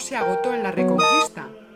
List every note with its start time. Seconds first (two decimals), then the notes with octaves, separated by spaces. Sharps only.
0.21 A#4 G5
0.77 F#3 B3 C#5
0.99 A#4 D#5 A5 D#6